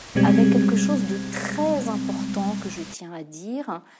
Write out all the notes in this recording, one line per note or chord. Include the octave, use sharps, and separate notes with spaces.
B2 G3 G#3 C4 G#6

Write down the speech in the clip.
avec quelque chose de très important que je tiens à dire,